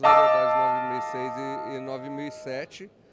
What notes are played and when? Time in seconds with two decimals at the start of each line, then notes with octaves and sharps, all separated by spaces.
0.03 D#5 F5 A5 D6 E6